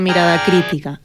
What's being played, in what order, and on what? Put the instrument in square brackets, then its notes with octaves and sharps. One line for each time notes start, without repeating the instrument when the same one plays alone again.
[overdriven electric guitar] G#4 D5 [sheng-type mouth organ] G5 A#5 F6